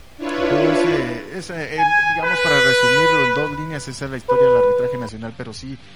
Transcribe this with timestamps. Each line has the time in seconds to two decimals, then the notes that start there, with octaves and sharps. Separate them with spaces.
0.17 D4 E4 F4 B4 C#5
1.78 G#5
2.24 B4
4.29 B4